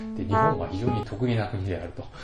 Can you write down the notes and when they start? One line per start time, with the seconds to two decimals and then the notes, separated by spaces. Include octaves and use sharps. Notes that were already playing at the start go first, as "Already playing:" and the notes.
Already playing: A3
0.33 A3 G#4
0.87 G#4